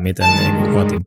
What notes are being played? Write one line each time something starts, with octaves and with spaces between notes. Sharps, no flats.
G2 D#3 G#3 A5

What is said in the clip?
miten niin kuin Wattin